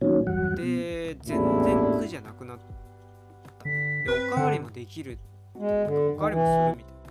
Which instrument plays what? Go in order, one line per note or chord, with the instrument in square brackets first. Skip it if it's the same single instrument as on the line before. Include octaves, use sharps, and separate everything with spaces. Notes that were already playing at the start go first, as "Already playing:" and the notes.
[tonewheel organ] A#2 D#3 F#3 C#4
E2 G2 F#3 F#5
B2
[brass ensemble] A1 E2 A#2 D4 E4
[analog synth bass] D3 [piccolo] B6
[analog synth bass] C4 [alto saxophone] B4
[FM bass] D3 [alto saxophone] F#5
[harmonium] G#3
D3
D#3
E3